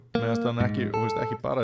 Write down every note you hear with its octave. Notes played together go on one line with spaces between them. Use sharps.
A#3
G#2
A4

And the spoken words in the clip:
meðan það ekki, veist, ekki bara